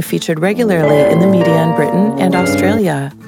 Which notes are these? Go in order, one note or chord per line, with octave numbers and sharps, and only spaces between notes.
F2
A2 C3 D5 C6
A#3 A#5
C#3
G2 F6 C7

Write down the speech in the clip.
featured regularly in the media in Britain and Australia,